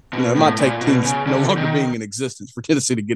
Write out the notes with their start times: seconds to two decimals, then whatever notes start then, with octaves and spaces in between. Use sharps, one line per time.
0.13 B2
0.36 A2
0.59 A#2
0.81 B2
1.04 C#3
1.27 D3
1.57 D#3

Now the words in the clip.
you know, it might take teams no longer being in existence for Tennessee to get